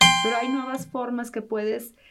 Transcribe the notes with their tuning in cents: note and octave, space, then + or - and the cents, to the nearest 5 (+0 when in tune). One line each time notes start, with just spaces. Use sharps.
G5 +20 C6 +0